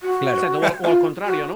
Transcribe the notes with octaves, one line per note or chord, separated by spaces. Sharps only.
F#4
F4
F#4